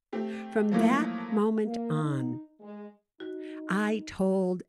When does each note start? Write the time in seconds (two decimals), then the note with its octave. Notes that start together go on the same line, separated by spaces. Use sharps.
0.13 A3 C4 G4
0.72 F3 F#3 A3 A#3 E4
1.64 A#3
2.02 D#4
2.60 G#3
3.20 D#4 F#4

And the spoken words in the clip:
From that moment on, I told